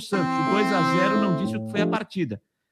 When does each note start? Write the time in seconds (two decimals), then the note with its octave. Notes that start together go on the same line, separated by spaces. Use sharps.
0.14 E3 C4
0.46 A3 E4
0.79 E3
1.11 A3 E4
1.44 A2
1.76 F3 A3 D4 G4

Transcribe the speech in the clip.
Santos. O 2 a 0 não disse o que foi a partida.